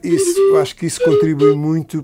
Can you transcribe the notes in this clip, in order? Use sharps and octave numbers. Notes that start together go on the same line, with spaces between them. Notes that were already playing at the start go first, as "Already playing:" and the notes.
F4
G4
F4
G4
B4
G#4
G#4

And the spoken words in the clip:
isso acho que isso contribui muito